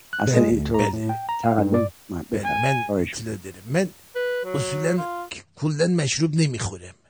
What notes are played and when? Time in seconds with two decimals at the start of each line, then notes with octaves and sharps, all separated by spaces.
0.13 F#6
0.34 G#3
0.51 D2
0.74 A#5
0.93 A2
1.09 G5
1.29 A#5
1.44 F5
1.58 G2
1.74 D5
2.44 G#5
4.15 B4
4.44 F#3
4.97 F4